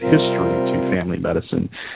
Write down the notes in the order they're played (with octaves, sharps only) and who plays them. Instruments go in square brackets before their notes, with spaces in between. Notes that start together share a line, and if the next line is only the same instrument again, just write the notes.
[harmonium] C3 G3 C4 F4 A#4